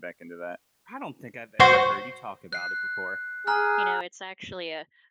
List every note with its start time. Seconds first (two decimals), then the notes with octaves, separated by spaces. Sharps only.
1.60 F#4 C5
2.53 F#6 C7
3.47 G#4 A#5 F6 F#6